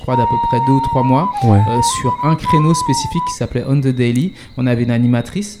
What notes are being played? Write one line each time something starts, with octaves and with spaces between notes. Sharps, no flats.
A#5
B5
G#5
G5
A5
A#5
C6
B5
B5
B5
C6
B5
A#5
A5
B5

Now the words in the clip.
crois, d'à peu près deux ou trois mois ouais. euh, sur un créneau spécifique qui s'appelait On the Daily. On avait une animatrice,